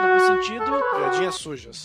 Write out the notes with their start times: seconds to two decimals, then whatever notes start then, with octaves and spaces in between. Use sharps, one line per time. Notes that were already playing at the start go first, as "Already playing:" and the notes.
Already playing: F#4
0.60 A4
0.71 C#5
0.82 B4
0.93 G4
1.04 F#4